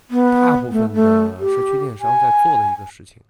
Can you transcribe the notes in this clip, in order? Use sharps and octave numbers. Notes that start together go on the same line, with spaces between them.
B3
A3
A3
G4
G#5